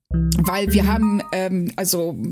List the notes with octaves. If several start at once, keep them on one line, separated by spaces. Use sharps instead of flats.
C2 E3
C6 C#6 E6
D2 G3 G#3 G6
A#5 D#6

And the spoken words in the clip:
weil wir haben ähm, also